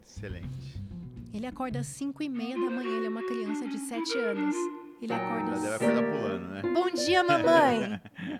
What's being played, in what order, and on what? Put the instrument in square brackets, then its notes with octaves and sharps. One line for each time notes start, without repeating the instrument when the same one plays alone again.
[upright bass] G#2
F2
C3
C#2
G2
F3
B2
A#1
F3
D4
C#3
[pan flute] B3
F4
C5
F#4
F#4
D4
C#4
E4
A#4
D4
F4
[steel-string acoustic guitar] A#2 F#3 D#4 G5 A5
D#3 A3 A#3 G4 D5
F4
D5
D#3 B3 F#4 B4